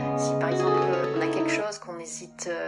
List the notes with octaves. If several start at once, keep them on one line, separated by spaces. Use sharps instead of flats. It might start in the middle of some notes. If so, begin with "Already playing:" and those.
Already playing: C#3 G#3 B3
F#4
G#4
A4
B4
C#5
C#5
A4
E4
D#4
E4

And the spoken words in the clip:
Si par exemple on a quelque chose qu'on hésite,